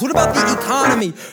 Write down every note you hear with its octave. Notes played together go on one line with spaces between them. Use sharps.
D2 A2 A3
G#3 A#3 E4 D5 F5
A#4
B2 C4 C#4 D#4 G#4 A#4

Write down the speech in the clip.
What about the economy?